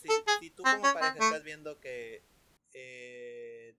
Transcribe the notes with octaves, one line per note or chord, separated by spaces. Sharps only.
A4
G#4
C4
C#4
C4
A3